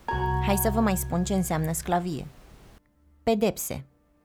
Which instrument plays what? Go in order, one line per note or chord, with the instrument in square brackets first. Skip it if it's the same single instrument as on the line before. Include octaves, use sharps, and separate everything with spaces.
[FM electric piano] C2 G#6 [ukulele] F#4 A#5